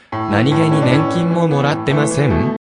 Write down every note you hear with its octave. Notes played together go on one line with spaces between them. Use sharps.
A2
E3
A2
E3 C#4
D4
A2 C#4
E3
E3
E3 B3
A2
E3 A3
E3
B2 A3